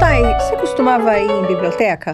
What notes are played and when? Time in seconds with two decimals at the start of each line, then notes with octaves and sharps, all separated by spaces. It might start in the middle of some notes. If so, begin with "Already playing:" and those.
Already playing: E5
0.09 D5
0.23 F#5
0.39 C#5
0.58 B4
0.79 A4
0.99 G#4
1.13 A4
1.28 C#5
1.43 D5
1.59 B4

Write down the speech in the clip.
Thay, você costumava ir em biblioteca?